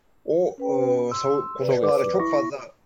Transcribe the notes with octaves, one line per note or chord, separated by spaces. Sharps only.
C#4 B4 G5
C6 E6
B4 D5
D6
E4 C#6 A#6